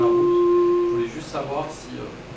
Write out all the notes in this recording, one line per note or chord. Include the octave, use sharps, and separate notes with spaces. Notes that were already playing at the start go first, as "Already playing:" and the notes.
Already playing: F4